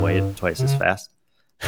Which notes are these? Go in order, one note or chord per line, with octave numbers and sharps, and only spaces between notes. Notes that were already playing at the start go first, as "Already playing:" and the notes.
Already playing: G2
C3
C#3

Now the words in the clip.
weight twice as fast.